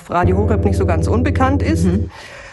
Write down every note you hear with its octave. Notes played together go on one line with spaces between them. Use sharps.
E2 G2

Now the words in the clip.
Radio Horeb nicht so ganz unbekannt ist. Mhm.